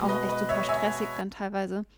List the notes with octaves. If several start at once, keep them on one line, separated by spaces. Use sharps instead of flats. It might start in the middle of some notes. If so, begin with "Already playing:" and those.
Already playing: B2 G#3
B4 D#5
B4 D#5
C#5 E5
E5 G#5